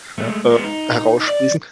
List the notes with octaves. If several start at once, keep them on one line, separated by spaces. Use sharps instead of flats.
G#3 A3
G#3 B3
D#4
D5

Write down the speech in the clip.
Ja. äh, heraussprießen.